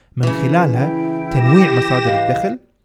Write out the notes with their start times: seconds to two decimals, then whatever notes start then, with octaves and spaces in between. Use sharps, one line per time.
0.23 C#3 E3
0.75 E4 G5
1.33 G4 A#6 E7
2.05 B4 D#5 F5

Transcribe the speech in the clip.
من خلالها تنويع مصادر الدخل